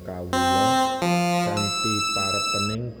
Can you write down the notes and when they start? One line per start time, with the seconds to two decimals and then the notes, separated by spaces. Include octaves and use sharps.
0.33 C4
1.02 F3
1.57 E6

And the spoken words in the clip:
kawula kanthi parepening